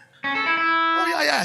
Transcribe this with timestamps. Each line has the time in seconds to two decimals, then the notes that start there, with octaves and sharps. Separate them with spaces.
0.24 C#4
0.35 A4
0.46 E4
0.57 E4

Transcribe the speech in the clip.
Oh yeah, yeah.